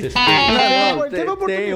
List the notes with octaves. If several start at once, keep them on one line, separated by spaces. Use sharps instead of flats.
B3
D#3
C#4
A3
C4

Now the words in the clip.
Sextou. Não, Você teve não, tem, teve tem oportunidade.